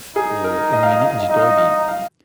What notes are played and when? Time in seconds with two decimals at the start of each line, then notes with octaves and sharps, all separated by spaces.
0.16 D#4 G#4
0.44 A#4
0.73 D#5
0.83 F5
0.92 D#5
1.01 F5
1.10 D#5
1.20 F5
1.29 D#4 D#5
1.39 F5
1.48 D#5
1.58 F5
1.67 D#5
1.88 F5